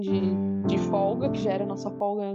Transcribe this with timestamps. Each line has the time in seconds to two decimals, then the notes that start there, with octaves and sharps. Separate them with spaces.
0.07 G2 G3 D4
0.64 C3 F3 A3 D4 F4
1.21 C3 A3 D4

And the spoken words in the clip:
de, de folga, que já era a nossa folga